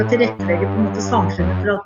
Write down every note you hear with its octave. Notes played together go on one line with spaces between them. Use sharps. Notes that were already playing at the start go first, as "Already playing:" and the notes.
Already playing: A2
G2
E2
F#2